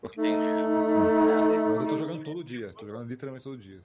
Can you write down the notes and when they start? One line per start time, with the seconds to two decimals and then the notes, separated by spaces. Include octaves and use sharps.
0.17 A3 D#4